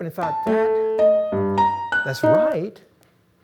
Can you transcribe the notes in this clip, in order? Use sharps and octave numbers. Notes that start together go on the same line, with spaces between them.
A5
A3
D#5
G2
A#5
F#6
D#4